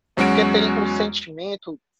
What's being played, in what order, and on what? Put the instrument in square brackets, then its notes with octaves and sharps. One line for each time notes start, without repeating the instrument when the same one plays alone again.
[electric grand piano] E2 F#3 G#3 C#4 F#4 D7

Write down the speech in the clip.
É porque tem o sentimento.